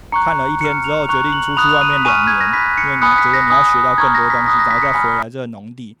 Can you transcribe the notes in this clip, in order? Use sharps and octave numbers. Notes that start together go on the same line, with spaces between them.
A#5 C#6 F#6 C#7
A#5 F6 C#7
F7
A#5 C#6 F#6 F7
F#7
B5 D#6 F#6 F7
F7
D#7
B6
G#5 C#6 F6 D#7
G#6
A#6
B5 F#6 B6
C#7
G#5 B5 D#6 F#6 C#7
B6
A#6
G#5 B5 D#6
A#5 C#6 F6 G#6
A#6
B6
B5 D#6 F#6 A#6
A#6
B6
C#7
G#5 B5 F6 B6